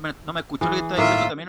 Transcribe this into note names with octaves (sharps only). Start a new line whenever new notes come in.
E3 G#4
A2 D#3 A#3 F4 E5